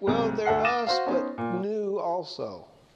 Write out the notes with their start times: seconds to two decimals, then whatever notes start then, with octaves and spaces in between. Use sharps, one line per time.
0.07 B1 G#2 C3
0.45 D2 A4 E5 F#5 C7
0.64 D6 D#6 A6 A#6 D#7 E7
0.87 F#4 C5 F5
1.06 B3 C#4 D#4 C5
1.38 A#2